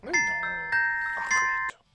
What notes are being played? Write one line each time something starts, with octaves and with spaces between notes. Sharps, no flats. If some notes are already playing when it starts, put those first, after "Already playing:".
A#5 A6 C7
E6 G6
A#5 G6 A#6
E6 G6
C6 A6 C7